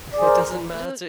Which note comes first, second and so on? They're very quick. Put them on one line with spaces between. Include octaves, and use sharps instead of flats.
D5 G#4 C5 A#4